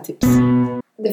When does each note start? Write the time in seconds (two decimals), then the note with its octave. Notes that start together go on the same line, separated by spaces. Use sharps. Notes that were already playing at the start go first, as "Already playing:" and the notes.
0.23 B2 B3